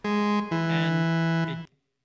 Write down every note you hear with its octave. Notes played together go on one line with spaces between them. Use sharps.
G#3
E3